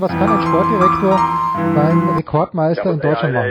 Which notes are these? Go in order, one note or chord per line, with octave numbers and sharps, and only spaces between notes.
F2 E3
D6
C6
C6
D6
A#5
C6
G2 E3
C6